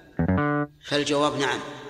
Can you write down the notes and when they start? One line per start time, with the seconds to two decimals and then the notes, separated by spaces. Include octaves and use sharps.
0.19 E2
0.28 F#2
0.38 D3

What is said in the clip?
فالجواب نعم